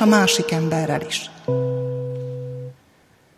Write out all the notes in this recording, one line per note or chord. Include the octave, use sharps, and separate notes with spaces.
A#4
C3 B4